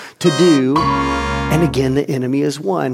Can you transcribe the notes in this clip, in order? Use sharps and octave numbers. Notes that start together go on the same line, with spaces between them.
F#3 C5 D#5
C#2 C#3 A#3 C#4 F4 B5 C#6